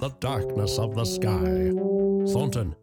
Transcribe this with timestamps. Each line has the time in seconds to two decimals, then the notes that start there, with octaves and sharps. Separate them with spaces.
0.25 C3
1.01 F#3
1.39 F#3
1.77 G3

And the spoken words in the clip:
the darkness of the sky, Thornton